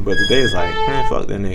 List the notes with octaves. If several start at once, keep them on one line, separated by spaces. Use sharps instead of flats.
G#6
A4